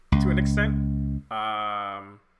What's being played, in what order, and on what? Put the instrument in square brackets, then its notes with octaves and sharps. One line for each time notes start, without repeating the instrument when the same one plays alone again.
[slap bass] C#2